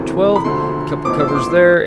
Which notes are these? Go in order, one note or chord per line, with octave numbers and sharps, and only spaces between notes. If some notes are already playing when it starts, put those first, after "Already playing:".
Already playing: E1 D2 C3 E3
B5
E1 D2 D3 F3 C6
A1 A2 F3 B3 D6
E6
C6
D6
C6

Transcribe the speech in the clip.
12. Couple covers there,